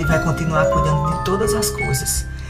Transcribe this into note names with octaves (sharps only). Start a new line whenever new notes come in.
F6
C#5
C6
A5
D#6
G#4
C#7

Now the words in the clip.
e vai continuar cuidando de todas as coisas.